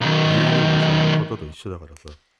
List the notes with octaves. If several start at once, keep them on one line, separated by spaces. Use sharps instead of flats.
B1 D#3